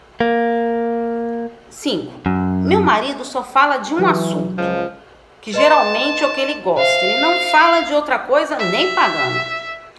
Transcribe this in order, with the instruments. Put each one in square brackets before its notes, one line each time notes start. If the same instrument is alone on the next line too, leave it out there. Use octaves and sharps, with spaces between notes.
[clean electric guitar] A#3
F#2
[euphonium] E3 [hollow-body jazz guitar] F#3
[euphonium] C#2 [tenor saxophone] F3
[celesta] B4 D#5 C6 [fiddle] A5
[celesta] C5 E5 [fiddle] F5
[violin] E5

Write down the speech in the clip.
5. Meu marido só fala de um assunto, que geralmente é o que ele gosta. Ele não fala de outra coisa nem pagando.